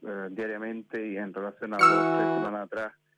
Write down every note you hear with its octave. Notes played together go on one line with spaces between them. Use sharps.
E3 F#4 E6 F6 C#7